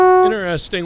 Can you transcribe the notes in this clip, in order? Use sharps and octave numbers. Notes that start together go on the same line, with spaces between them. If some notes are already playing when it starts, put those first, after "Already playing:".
Already playing: F#4